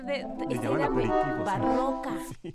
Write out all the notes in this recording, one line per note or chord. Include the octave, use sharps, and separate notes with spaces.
G3 B3
A3 C4
C4 E4
D#4 F#4
E4 G4
F#4 A4
E4 G4
D#4 F#4
C4 E4
C4 E4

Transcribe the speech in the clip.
de, esta idea barroca. Sí,